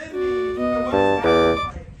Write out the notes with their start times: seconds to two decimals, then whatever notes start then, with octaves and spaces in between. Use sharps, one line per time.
0.12 F#4 D5
0.59 B3 D#5
0.93 G2 A5
1.23 E2 D5 D6